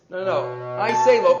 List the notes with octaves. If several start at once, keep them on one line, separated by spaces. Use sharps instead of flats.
B2
A5